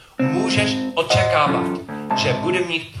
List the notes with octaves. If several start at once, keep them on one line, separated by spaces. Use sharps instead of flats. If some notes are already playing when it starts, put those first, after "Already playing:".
G#2 C4
C5 D#5 F#5
E3 F#3 C#4 F4 G#4 A4
D2
C3 G#3 A5